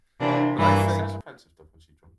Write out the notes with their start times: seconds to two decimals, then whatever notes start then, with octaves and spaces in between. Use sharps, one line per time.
0.20 C3 E3 A#3 D4
0.58 G2 E3 A#3 E4